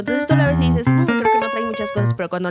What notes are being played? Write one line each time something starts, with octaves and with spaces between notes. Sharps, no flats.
D4
C#3
E2
C3
A#3
A4
C#5
C#5
A#2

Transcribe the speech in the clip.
Entonces tú la ves y dices, "Mm, creo que no trae muchas cosas, pero cuando